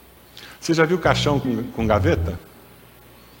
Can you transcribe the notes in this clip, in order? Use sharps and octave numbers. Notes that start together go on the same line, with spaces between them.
B1
C4
D#1
F#2
E2